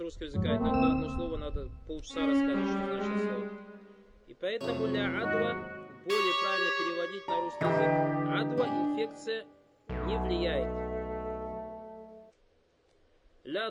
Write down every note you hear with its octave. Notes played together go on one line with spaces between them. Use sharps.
F2 G#2 F#3
A3 A#3
C4
D2 E6
C#4
G3
G#3
F2 C3 F#3 A3 C#4
D#2 G#2 F#3 F#4 D#5
G4 C#5
D5 A#5
D3 E3 G4 D#5
D4 G#5
B1 A3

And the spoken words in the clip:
русского языка, иногда одно слово надо полчаса рассказывать, что значит слово. И поэтому ля адва более правильно переводить на русский язык, адва инфекция не влияет. Ля